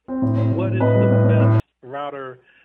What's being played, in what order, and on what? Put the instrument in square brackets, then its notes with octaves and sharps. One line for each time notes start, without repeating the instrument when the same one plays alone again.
[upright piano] C4
A2
A2
A2
A2
A2 B4 D#5
G3
A2
A2
A2